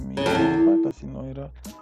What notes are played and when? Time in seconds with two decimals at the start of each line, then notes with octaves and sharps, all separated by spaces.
0.17 C#3
0.26 F2
0.35 E2